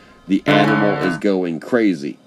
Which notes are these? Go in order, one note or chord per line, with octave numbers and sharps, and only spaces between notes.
F2 B2 D3 F4
G2 C#4
G2 D#4